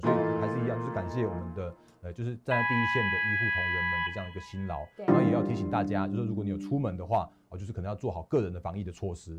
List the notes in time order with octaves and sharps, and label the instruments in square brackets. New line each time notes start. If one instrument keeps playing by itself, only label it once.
[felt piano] A#2 E3 A3 D#4 F4
[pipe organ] G#5 B5
[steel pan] D#3 E3 F4 [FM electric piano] G3 D4